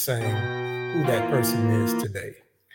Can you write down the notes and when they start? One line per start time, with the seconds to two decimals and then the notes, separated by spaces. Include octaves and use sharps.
0.21 B2 G5 A#6
1.04 E3 A#3 F4